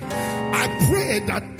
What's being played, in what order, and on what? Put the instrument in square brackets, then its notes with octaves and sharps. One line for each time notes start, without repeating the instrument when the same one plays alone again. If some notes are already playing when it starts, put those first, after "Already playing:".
[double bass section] B2 A3 [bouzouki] G#3 F#4 G#4 [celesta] B4 D5 [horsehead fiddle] A#5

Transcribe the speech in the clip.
I pray that